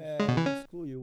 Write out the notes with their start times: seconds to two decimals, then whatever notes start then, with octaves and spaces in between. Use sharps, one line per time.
0.20 G#3
0.28 B2
0.37 E3
0.46 C#4